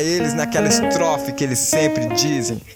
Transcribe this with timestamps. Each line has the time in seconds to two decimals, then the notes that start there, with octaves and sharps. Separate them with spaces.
0.20 A#3
0.58 G#3
0.70 A#3
0.83 C#4
1.73 D#4
2.10 F4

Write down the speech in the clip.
eles naquela estrofe que eles sempre dizem.